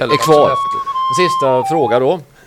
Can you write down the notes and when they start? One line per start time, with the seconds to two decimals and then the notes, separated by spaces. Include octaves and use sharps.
0.09 C6
0.20 C6
0.26 C#6
0.86 C#6
0.94 C6
1.45 A#5
1.62 G5
1.79 G#5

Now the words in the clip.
är kvar. sista fråga då.